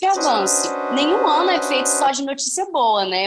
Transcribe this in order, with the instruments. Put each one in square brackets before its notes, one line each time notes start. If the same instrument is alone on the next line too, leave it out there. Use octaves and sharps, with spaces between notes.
[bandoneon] C#4 D4 F#4 B4 C5 D#5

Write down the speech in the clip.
avance. Nenhum ano é feito só de notícia boa, né?